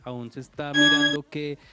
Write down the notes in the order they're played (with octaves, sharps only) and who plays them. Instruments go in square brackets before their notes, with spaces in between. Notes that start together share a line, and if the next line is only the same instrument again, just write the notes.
[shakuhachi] D4 [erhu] G#6